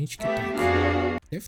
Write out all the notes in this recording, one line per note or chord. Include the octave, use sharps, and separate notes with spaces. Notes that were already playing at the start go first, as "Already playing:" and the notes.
A3 B3 G4 E5
F2 B3 D4 F#4 G#4 F5